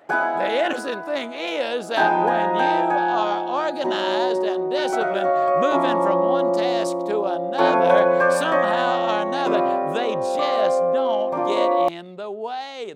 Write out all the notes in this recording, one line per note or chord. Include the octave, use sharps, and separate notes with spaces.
G#3 B3 E4 F#5 G#5
F3 G#3 B3 D#4 G5 A5
G#5 A#5
G5 A5
F#5 G#5
F#3 B3 D#4
F#5
G5
E5 F#5
D#5 F5
C#5 D#5
C#5 D#5
F3 A#3 C#4 E4
F3 A3 C4 F4 B4 C#5
B4 C#5
C5 D5
C#5 D#5
G3 C4 F4
C5 D5
A#3 D4 F4 C5 D5
B4 C#5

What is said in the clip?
the interesting thing is that when you are organized and disciplined, moving from one task to another, somehow or another, they just don't get in the way.